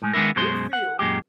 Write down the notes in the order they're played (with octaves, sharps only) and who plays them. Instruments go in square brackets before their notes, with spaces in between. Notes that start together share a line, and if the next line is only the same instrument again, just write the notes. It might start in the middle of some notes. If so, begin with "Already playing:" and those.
[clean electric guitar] A2 G#3
D#3 G#3 B3 D4 E4 A#4
F#2 B2 G#3 C5 C6
F#5
F#2 A#2 G#3 G4